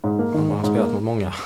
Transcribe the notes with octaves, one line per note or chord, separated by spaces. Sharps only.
G#2
A#3
D#3
G#2
G#2
A#3